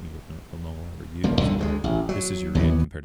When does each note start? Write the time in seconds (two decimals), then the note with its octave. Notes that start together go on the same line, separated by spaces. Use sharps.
1.24 F1 F3 A#3
1.41 B1 G2 A#2 D3
1.59 D2 F3 G#3
1.84 A1
2.09 F#3
2.55 D#2 E3 G3 B3